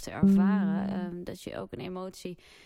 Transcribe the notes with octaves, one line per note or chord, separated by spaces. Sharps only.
G3